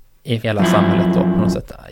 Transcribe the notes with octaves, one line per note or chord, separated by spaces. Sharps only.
F#2 F3 E4